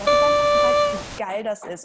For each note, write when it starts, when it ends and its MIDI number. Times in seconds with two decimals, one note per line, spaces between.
0.07 0.99 74